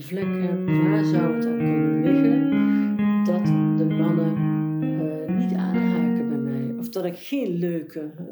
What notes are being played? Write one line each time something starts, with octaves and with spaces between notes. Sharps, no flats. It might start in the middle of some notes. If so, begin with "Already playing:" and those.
F#3
D#3
A#3
D#3
C#4
G#3
G#3
D#3
G#3
D#3
C4
F#3
A#3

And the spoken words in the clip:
vlek heb? Waar zou het aan kunnen liggen dat de mannen uh, niet aanhaken bij mij? Of dat ik geen leuke,